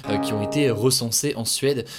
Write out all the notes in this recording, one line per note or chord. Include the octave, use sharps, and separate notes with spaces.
C#3 G#3 G4 A#4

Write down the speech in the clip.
qui ont été recensés en Suède.